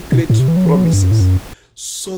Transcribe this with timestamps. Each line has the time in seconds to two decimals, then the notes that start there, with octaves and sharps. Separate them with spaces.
0.12 B2
0.30 A2
0.39 C3
0.48 E3
0.57 F#3
0.66 E3
0.75 F#3
0.84 E3
0.93 G2
1.03 F#2
1.11 A2
1.21 F#2